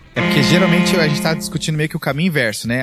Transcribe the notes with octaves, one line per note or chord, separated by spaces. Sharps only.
F3 G#3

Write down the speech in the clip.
É porque geralmente a gente tá discutindo meio que o caminho inverso, né?